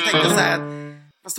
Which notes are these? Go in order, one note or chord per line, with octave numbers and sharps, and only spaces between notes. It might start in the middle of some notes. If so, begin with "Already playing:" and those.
D#3
D3
F3
G#3
D3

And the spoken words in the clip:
tänkte jag så här att Fast